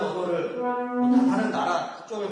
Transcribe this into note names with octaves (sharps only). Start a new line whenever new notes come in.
B3
C4